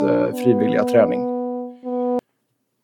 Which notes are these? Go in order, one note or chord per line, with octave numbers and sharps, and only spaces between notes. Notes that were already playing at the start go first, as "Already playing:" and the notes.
Already playing: D4
B3
B3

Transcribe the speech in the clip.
eh, frivilliga träning.